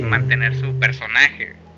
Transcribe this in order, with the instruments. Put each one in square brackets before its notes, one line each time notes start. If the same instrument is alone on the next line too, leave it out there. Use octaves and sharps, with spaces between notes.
[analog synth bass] C3